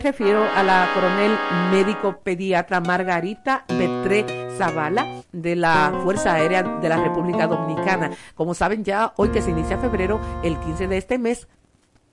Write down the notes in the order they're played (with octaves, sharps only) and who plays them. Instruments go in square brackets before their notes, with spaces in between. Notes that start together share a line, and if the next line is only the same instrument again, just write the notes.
[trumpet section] G3 B3 C#4 D#4 G#4
[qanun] F#5
B2
D#5
C#5
G5
[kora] F#3
C4
D#4
G4
A#3
F3
A3
C#4
F3
A4
[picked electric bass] F#1 C#2 A2 [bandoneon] F3 F4 [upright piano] A#3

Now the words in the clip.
refiero a la coronel médico pediatra Margarita Bertré Zavala, de la Fuerza Aérea de la República Dominicana. Como saben ya, hoy que se inicia febrero, el 15 de este mes,